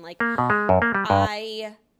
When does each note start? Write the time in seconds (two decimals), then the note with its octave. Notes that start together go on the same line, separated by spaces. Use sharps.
0.20 A#3
0.38 B2
0.50 G#3
0.69 F#2
0.82 A#3
0.95 G3
1.10 G2